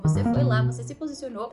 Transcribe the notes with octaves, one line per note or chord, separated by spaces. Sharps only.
D#3
G2
A#3
B2